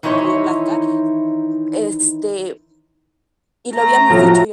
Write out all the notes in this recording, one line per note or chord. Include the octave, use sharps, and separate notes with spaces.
D#3 E3 D#4 E4 C5 C#5
A3 A#5
A2 F3 F#3